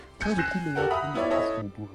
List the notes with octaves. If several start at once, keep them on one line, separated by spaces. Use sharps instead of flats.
G#5 G6 C#7
G#5 F#6 G6 A#6 C7 E7
F#4 G4 A4 A#4 F#5 G5
E5 F#5 A#5 B5 D#6
B3 E4 F4 C#5 D5
E4 A4 C#5 D#5 E5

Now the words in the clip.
كانوا كلياتهم يحكوا في موضوع